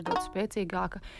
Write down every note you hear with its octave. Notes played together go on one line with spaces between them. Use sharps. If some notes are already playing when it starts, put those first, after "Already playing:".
D#4 F#4 A#4